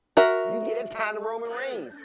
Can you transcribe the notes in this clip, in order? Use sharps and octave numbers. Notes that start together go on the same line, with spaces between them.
F#4 A#4 E5